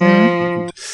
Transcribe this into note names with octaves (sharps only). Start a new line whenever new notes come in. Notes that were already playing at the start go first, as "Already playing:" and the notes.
Already playing: F3